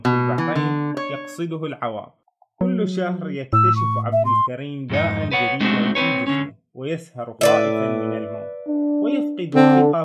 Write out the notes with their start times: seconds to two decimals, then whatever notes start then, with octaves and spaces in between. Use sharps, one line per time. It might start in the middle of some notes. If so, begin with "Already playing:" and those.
0.05 B2
0.38 E3
0.55 D3
0.97 C#5
2.61 F#3
3.53 A2 E6
3.76 C#6
4.12 E5
4.25 C6
4.90 F2 G#2 D#4
5.32 B4 C#5 F#5
5.60 G#3 A3 C4 D4 D#4 F#4
5.95 C4 C#4 B4 C#5
6.27 D3 C#4
7.41 A2 B4 D5 E5
8.68 D4
9.55 D3 C4